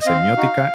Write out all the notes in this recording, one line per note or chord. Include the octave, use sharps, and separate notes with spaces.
D#5
C4 F5
D#4 F#4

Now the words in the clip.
semiótica